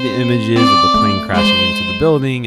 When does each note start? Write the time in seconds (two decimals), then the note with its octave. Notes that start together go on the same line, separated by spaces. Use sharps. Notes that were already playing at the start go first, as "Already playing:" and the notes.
Already playing: C4 C5
0.56 C4 D5
0.94 A3
1.33 G#3 C5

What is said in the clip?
the images of the plane crashing into the building